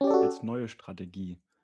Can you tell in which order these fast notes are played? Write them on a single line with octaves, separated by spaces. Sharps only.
C#4 G4 D5 A4 F#4